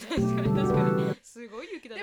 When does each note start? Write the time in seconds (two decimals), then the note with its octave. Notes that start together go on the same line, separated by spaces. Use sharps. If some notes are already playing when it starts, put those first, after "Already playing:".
0.17 B2 F#3 A3 G4
0.45 D3 G3 A4
0.55 G4
0.64 F#4
0.70 B4
0.74 C#3 E3 G3 A4